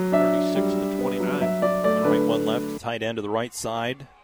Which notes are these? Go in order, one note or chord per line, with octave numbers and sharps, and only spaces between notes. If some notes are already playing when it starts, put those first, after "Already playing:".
Already playing: F#3
D4 E5
D4
G3
D4
B3
F#3
F#3 E5
F#3 D5
A3 D5
D3 B4